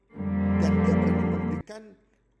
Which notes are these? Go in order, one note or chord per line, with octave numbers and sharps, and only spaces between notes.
F2 D3 G3 A#3